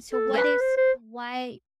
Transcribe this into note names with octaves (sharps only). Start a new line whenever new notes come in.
A4
B4
C5
C5